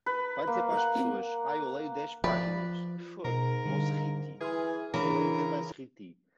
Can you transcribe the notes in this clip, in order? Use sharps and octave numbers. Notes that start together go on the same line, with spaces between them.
B4
A#3
F#5
F3 B4 D5
G#2 B2 A#4
D3 G3 F5
E3 G#4 C6 F6 G#6
C#3 E3 D4 G#4 A#4